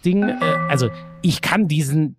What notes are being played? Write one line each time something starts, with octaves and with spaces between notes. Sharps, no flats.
B3
E3